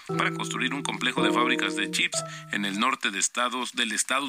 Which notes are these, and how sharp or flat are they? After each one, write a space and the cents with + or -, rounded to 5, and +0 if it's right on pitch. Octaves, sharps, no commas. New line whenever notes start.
E3 +0 G4 -35 E6 +0
F3 +0 D#4 +0 A#4 +0
D#3 +0 E5 +0